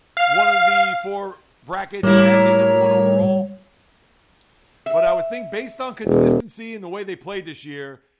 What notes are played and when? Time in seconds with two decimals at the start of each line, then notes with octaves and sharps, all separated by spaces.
0.17 F5
2.03 A2 G3 A#3 E4 C#5
4.86 E5
6.05 E1